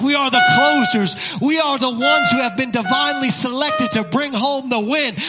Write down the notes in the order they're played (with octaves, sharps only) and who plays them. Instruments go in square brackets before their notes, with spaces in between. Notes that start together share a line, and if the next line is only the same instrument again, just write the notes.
[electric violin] F#5
F5
F#5
D#5